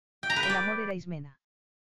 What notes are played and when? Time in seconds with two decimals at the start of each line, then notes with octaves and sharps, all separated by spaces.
0.23 G5
0.30 A#5
0.36 B4
0.43 G5
0.50 D5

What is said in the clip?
El amor era Ismena.